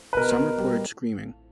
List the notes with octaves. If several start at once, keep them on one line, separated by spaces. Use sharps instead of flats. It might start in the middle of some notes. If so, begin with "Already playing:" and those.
B4
B2 A#4
G3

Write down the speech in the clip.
Some reported screaming